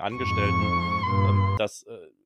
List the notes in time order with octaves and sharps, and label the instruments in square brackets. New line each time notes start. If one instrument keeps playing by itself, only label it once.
[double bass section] F2 G#2 [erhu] C#6
[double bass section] G2 A#2 [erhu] C6